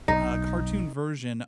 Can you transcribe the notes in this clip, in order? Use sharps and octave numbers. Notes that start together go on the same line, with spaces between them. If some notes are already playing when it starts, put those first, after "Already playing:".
B1 D#4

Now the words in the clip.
a cartoon version